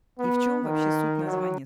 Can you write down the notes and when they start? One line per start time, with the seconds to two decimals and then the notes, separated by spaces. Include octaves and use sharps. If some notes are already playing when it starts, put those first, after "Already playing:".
0.19 B3
0.63 D#3
1.25 F#3